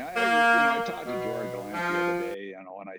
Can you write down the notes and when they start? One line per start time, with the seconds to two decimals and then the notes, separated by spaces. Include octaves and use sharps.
0.15 A#3
1.05 B2
1.73 F3